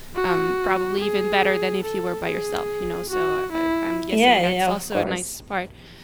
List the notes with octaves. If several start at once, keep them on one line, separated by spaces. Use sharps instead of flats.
F#4
G#4
A4
G#4
F#4
E4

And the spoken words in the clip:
Um, probably even better than if you were by yourself, you know. So I, I'm guessing Yeah, that's yeah, also a nice part.